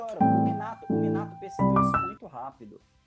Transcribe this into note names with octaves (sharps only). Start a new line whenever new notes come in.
A2 E3 G3 C4 G5
A2 E3 A3 D4
C2 C3 G3 B5
D6
E6